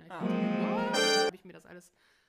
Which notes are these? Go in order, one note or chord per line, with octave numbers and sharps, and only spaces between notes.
F3 F#3 G#3 A#3 C4
D4 A4 C5 F5 G5